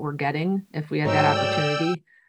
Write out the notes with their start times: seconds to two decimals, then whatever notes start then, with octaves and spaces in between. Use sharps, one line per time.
1.05 G#2 F#3 A3 D#4 G5 E6
1.36 D5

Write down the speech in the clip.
we're getting if we had that opportunity.